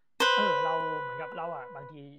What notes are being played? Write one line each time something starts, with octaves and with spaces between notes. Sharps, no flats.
B4 C5